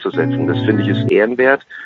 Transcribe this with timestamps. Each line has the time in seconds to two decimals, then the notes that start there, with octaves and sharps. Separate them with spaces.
0.14 B2 C#4
0.42 A2
0.70 A3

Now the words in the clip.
zu setzen. Das finde ich ist ehrenwert,